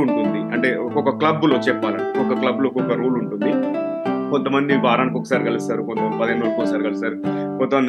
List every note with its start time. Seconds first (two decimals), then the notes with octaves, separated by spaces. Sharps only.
0.08 D4
0.24 G2 E3 A3 E4
0.56 E4
0.88 A2 A3
1.51 A2 A3 E4
1.67 E4
1.82 E4
1.99 G4
2.15 A2 A3 G4
2.36 E4
2.78 D2 C3 E3 G3
3.42 D2 D3 G3 D4
3.52 C4
3.63 D4
3.74 E4
4.05 C2 C3 G3 G4
4.69 E2 E3 A3
5.33 G2 D3 G3
5.96 E2 E3 A3 A4
6.12 G4
6.28 G4
6.44 E4
6.60 G2 G3 D4
7.24 G2 D3 G3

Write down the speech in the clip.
ఉంటుంది. అంటే ఒక్కొక్క క్లబ్లో చెప్పాలంటే ఒక్కొక్క క్లబ్లో ఒక్కొక్క రూల్ ఉంటుంది. కొంతమంది వారానికి ఒకసారి కలుస్తారు కొంతమంది పదిహేను రోజులకు ఒకసారి కలుస్తారు కొంతమంది